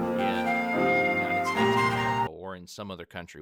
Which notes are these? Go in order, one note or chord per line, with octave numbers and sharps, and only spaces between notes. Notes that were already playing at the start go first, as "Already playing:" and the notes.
Already playing: F2 F3 A#3 F4
G5
G5
F5
G2 F3 C4 D#4
C6
C2 A#2 A#3 G4 A#5
C6
G5
A#5